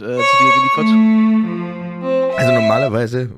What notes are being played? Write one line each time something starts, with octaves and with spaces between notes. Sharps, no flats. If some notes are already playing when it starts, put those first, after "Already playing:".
C#5
A3
F3
C4
E5